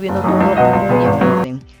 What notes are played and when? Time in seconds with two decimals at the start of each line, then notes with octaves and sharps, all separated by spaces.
0.09 F#1
0.24 F#2 F#3 D#4
0.41 C#2
0.56 B2 B3 F#4 D#5
0.73 C#2
0.89 B2 B3 G#4
1.06 G#1
1.21 F#3 B3